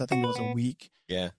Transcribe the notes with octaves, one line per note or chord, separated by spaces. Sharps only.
F#4
B4
B3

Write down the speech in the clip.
I think it was a week Yeah.